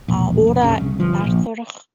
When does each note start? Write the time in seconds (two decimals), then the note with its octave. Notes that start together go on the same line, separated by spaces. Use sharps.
0.08 E1 A#1
0.47 F1
0.61 F1 A#1 C#3
0.81 C2
1.00 G1 F3
1.24 A#1